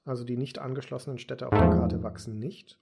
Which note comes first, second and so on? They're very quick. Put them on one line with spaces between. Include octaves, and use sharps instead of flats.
G#2 A3 E2 F3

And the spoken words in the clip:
Also die nicht angeschlossenen Städte auf der Karte wachsen nicht.